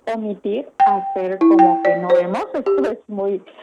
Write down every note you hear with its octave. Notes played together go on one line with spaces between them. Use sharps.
G5
E4
G5
D5
C5
G4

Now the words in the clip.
omitir, hacer como que no vemos, esto es muy,